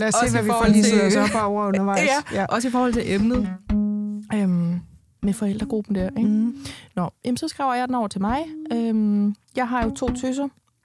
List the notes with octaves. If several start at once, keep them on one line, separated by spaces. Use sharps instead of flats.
A#2
G#3
A#3
A#3
G#3
F#3
G#3
A#3
C#4
C#4
D#4
C#4
B3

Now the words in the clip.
lad os se, hvad vi får lige siddet os op over undervejs. Ja, også i forhold til emnet. Øhm, med forældregruppen der, ikke? Mm. Nå, jamen, så skriver jeg den over til mig. Øhm, jeg har jo to tøser